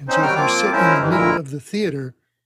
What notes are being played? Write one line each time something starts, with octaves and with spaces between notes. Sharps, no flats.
C4 C#4 D#4 C5
D#3 F#3 G3 F#4 G5 F6
F3 A#3 C4 F4 D6
F3 G#3 C#4 E4 A#4 C5
G2 D#3 E3
D2 A#2 G#3 E4 A#4